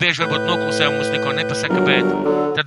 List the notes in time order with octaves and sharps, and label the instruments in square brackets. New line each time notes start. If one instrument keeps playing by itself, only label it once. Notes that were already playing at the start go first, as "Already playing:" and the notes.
[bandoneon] A2 B4 G6
[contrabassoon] G1 [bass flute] F#3 [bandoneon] A#4
[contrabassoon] D3 [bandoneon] F#3 [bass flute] A4